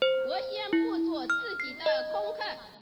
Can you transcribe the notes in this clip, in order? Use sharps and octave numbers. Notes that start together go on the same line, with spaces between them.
C5
E4
F6
C7
D#5